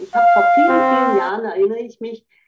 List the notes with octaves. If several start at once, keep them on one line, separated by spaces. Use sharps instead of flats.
F5
C4